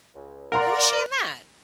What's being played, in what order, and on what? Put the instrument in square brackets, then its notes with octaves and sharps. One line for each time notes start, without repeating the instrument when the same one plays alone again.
[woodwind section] C#2
[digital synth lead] A#4 [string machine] D5 [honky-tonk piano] F5 A#5 C6 [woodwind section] F#5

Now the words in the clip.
Who is she in that?